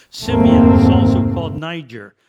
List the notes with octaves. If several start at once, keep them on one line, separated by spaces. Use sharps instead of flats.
F1 D#2 G#2 A3 A#3 C4